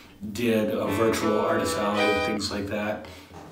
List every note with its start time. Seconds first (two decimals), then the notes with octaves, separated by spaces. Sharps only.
0.85 E3 A3
1.19 E3
1.92 B4 D#5 G5